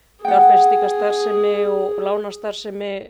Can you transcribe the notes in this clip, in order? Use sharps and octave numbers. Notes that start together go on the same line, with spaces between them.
G#4 F#5 G5